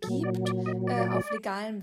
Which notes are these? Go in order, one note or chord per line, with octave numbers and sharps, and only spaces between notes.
A#2 F#3 A4
D5
D5
D#5
D5